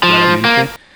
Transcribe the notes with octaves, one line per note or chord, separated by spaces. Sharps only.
F3
A#3